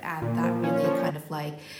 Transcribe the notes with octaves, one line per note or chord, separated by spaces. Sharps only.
A#2
F3
C#4
F3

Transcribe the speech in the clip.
And that really kind of like